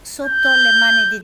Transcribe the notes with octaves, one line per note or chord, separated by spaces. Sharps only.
G6